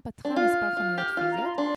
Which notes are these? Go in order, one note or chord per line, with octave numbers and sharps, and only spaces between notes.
D4
F4 F6
F4
G4
F4 F6
A#5
F4
C6
D4 C6